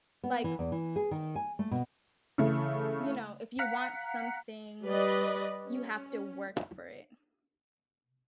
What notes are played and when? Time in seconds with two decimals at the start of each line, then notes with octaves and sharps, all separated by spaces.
0.24 B3
0.44 E3
0.59 E2
0.72 E3
0.96 G#4
1.11 D#3
1.35 G#5
1.59 A3
1.71 B2
2.38 C#3 E3 A3
3.59 F5 F#5 A#5 F#6 B6 C#7
4.84 G3 B4 D5 D#5
5.67 C#4